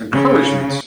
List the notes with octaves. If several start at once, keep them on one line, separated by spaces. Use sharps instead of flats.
C#3